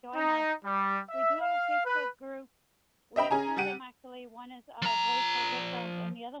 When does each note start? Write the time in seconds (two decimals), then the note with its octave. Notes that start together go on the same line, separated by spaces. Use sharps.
0.15 D#4
0.65 G3
1.09 E5
1.41 F5
1.85 B4
3.16 D#5 E5 G5 B5
3.31 C#4 G#4 G#5 A#5
3.57 G3 G4 F#5 D#7
4.82 F3 A#5